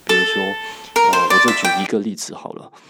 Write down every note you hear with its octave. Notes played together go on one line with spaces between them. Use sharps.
A4
A#4
C5
D5
E5
G5